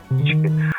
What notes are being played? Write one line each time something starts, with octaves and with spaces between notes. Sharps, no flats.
C3
D3
D#3